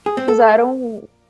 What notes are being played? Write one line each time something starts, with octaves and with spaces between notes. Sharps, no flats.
G#4
C4
A4